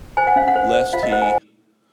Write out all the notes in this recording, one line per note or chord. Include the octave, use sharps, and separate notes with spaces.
C5 G#5
F#5
C#4 F5
F#5
C5
C5
F4 F5
D#5
C5 F#5
G#5